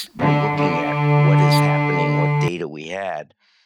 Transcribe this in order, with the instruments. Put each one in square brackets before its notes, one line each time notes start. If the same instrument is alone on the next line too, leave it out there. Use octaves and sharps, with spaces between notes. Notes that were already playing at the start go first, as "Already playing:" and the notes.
[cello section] D3
D3